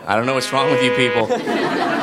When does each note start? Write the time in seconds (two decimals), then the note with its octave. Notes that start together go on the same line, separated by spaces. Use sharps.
0.19 G#3
0.58 B4